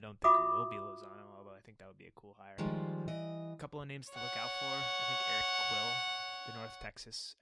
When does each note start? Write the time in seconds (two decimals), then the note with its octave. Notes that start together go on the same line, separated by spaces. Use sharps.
0.24 F4 F#4 E5 B5 D6 D#6
2.58 D#3 F3 G3 G#3
3.08 E3 D#5
4.10 C#5 F#5